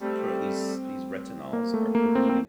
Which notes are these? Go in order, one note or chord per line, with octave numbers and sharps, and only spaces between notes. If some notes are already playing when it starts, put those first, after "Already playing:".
Already playing: G3 A3 C4
A#3
A3
A#3
C4
C4